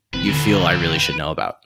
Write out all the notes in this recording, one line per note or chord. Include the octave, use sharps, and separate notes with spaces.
G1 E3 C4 B4
D#1 D3 E3 F#3
F3 C4
B4